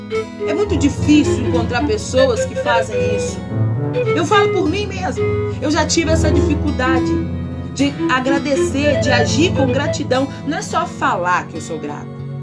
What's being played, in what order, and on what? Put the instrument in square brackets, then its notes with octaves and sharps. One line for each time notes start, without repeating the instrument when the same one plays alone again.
[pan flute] A4
G#4
[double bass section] E2 G#2
F2 A2
[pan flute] E4
[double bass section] E2 G#2 [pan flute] F4
[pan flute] F4
[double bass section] F2 [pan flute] E4
[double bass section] E2 [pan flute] D4
[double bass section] F2
[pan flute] D5
C5
C5
[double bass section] F2 A2 [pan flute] D5
[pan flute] C5
[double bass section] E2 G#2 [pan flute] B4
[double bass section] A2 C3
B2 D3
[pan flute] B4
[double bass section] A2 C3 [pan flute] A4
[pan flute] G#4
[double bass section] F2
[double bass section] E2 G#2 [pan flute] G#4
[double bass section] F2
E2 G#2
[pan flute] F4
[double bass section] F2 [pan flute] E4
[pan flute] E4
E4
[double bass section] F2 A2 [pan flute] F4
[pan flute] D5
E5
D5
C5
B4
E5